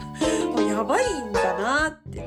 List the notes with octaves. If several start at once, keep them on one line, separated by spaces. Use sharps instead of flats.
D#4 E4 A4 C5
F4
D#4 G#4 C5
B4 G#5
A#4 B4 C#5 D#5 G#5 A5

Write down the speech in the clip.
もうやばいんだなって。